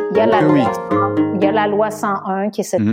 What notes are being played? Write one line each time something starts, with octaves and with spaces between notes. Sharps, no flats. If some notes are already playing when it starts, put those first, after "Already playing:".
Already playing: D#4 G#4 C#5
C#4 A#4
F#4
F3
F4
A#3 F4
G#2 F4
D#3
D#3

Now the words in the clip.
Il y a oh la loi il y a la loi 101, qui est cette mhm.